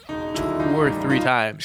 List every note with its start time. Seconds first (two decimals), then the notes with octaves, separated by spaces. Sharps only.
0.09 E1 D#4
0.34 D#2 D3 F#3 E4
0.59 A1 D#4 F4
0.85 A2 E3 G3
1.10 D#4 F4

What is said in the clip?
two or three times.